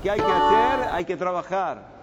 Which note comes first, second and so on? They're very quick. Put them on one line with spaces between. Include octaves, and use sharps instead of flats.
A4 D5 F#4 D4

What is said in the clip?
¿Qué hay que hacer? Hay que trabajar.